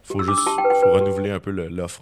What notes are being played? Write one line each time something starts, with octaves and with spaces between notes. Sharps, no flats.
G4
E6
D4 D6
E6
G4 A5
G5
B4
G5
B4
G4